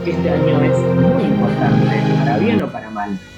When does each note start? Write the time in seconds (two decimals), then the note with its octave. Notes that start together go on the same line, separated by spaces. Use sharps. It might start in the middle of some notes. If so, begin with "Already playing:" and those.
Already playing: F2 C3 F3 C4 A#4
0.18 C5
0.46 G5
1.03 C3 D#3 G#3
1.60 G#5
2.16 G#2 D#3 A#3